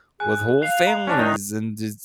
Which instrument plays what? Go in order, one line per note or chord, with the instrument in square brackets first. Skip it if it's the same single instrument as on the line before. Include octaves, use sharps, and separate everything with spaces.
[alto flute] G#4 [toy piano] G#5 [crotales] F#6
[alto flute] F5 [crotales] F#6 C7 F7
[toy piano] A#5
[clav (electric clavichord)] C#4 D4
[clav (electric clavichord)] D#3 D#4 [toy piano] E4 D5 [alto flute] E5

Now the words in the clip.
with whole families, and